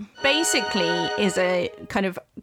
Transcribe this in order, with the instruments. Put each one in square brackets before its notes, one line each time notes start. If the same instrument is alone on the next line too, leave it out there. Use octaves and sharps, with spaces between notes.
[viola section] G#4 D#5 [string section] F#5 A#5 F#6